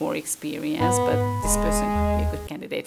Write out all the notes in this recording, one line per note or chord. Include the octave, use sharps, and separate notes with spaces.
G#2 B3
G#2
D#1 G#3
D#2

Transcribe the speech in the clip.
more experience, but this person could be a good candidate